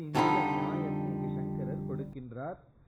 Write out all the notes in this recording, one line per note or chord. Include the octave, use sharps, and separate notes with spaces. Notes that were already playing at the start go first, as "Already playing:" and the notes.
F2 D3 G3 D#4 F4 B5